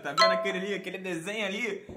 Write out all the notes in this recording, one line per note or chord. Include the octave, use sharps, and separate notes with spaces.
E5 C6 E6